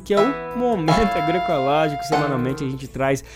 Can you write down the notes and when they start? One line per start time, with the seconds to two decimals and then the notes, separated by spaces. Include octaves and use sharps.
0.17 E3 B3 E5
0.88 A3 E4 C#5 F5 G#5
2.12 D#3 A4 C5 F#5